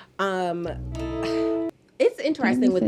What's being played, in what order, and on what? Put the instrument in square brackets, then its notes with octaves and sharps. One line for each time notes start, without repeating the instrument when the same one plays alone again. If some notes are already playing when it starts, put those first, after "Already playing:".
[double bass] B1
[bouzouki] D#4 A4 [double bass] E4